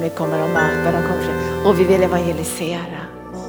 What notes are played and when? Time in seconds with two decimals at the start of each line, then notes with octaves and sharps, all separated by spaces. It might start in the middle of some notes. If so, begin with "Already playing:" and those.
0.21 B3 D4 G4 C5
0.56 E2 F#6 A6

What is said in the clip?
ni kommer att möta. De kommer att, och vi vill evangelisera.